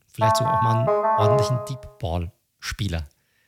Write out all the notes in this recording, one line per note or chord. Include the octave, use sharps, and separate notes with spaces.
A3
A3
G#3
A3
G#3